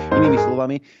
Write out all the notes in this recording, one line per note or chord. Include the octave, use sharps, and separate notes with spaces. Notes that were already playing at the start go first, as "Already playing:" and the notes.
Already playing: D#2
G#2 C5
A#4
G#4